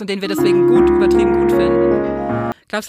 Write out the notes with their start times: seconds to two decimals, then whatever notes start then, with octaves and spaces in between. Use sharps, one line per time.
0.25 D#4
0.37 C#3 F4
0.76 C#2
1.14 A#3 G#4
1.48 A#4
1.52 C#4 C#5
1.91 G#3 D#5
2.18 F5
2.29 A#2